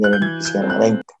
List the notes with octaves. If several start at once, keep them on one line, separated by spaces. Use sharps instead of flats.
F#6
G6
E3 G#6
G6
A3 C4
F#6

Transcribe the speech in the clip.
de beneficiar a 20.